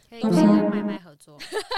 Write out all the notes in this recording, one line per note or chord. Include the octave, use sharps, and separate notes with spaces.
A3
F3
D#4
G#3